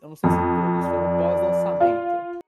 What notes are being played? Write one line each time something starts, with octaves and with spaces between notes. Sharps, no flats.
F2
D5
F4